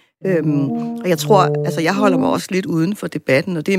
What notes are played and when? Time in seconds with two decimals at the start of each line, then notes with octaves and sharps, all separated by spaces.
0.24 D#3
0.66 A#3
1.17 D3
1.94 C4